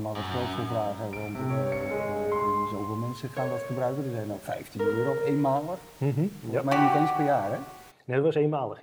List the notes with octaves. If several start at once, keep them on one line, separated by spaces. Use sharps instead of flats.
F#2
D7
C3
C#5
C#7
G#3
C6
C#5
A#4
F#4 G4